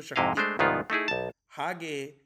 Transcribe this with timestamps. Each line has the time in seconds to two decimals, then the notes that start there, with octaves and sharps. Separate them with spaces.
0.16 F2 G#2 C3 E4 D#5 F5
0.37 G#3 A3 D4 C5
0.59 C2 G#2 D#3 F3 B3 F4
0.90 A3 D#4 E4 G#4
1.08 B1 A5